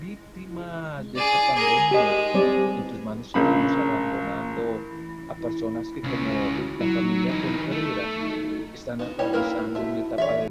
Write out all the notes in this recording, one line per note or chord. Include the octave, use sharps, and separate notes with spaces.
G#4 D5
G#4 A#4
G#3 G4 D#5
G3 C4 D5
A#1 C#3 B5
C#2 C#3
F#3
E3 D#4
A3
B3 F#4
G3 G4 C#5
A#3 E4 A#4 B4
A3 E5
C#5 D5 E5